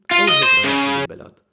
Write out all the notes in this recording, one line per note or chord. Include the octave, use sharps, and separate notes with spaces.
F4
D#5
C5
C#3